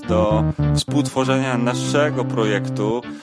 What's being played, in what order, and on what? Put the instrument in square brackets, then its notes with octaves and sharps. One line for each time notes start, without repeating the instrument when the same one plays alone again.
[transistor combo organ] F2 F3
D#2 D#3
D2 D3
C3
C3